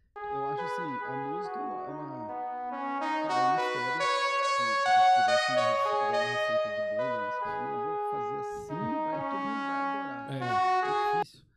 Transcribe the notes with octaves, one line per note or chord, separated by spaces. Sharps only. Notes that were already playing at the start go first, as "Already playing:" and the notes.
G#4
B4
G#4
F#4
D#4
B3
C#4
D#4
F#4
B4
C#5
C#5
F#5
D#5
C#5
G#4
D#5
D#5
B4
G#4
D#4
C#4
F#4
G#4